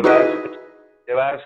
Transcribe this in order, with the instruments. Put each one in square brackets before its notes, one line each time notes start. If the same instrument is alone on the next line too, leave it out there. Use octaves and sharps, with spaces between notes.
[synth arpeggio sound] D#4 E4 F#4 G#4 B4 D#5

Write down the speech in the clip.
vas, te vas